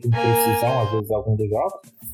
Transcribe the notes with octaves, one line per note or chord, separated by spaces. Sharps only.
A#3 G#5
C5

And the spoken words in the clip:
com precisão, às vezes, algum dos jogos,